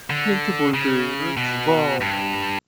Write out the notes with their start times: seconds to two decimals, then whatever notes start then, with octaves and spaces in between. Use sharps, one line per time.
0.10 D3
0.74 C#3
1.37 B2
2.01 G2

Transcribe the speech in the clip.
프린트 볼드를 두 번을